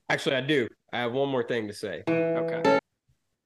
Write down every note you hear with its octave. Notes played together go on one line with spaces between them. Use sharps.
E3
C#4 A4